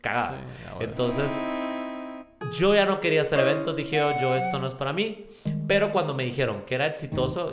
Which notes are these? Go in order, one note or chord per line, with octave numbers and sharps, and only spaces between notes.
C4 D#4 E4
E3 G#4
G#4
C#4 E4 C5 D#5
F#5
F#3
D#3 G3 G#3
A1 D#2 G#2 D#3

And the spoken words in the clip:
cagada. Entonces, yo ya no quería hacer eventos, dije yo, yo esto no es para mí. Pero cuando me dijeron que era exitoso